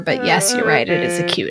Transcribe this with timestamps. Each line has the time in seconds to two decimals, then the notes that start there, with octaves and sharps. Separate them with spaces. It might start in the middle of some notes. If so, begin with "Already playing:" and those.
0.09 C4
0.19 B3
0.29 A3
0.39 G3
0.49 B3
0.62 A3
0.89 F3